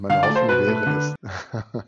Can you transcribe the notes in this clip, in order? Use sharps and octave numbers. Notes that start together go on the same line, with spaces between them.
D3 F5
D5
A3
C5
B2 B4
A3
D3